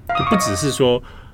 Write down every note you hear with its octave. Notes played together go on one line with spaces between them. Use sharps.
F5
D#6
D6
C#6
D#5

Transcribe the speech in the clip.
就不只是说